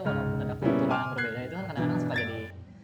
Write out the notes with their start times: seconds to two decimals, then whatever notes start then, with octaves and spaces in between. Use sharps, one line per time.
0.05 C#2 G#2 F6
0.62 C#3 G3 A#3 B3 C#4 E4
0.91 G#5 C6 D6 F6
1.18 F#6 G#6 C7
1.77 B2 E3 D4
2.14 G#6 A6 D7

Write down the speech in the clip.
walaupun ada kultural yang berbeda itu kan kadang-kadang suka jadi